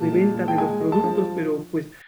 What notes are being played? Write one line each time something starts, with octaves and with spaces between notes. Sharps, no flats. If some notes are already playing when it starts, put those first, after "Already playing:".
Already playing: A#2 A5
G#3
A#2
G5
G#3 G#5
G#3
A5
F3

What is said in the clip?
de venta de los productos, pero pues